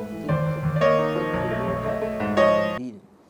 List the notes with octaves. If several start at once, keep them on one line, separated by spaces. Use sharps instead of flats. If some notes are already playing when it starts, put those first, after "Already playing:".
Already playing: G#2 A3 B4
E3
D#2 C5 D5
D#2
D#2
D5
A#3 C#5 D#5
D#4
F3
B1
A3
B1
A3
A3
G#2
F3 C#5 D#5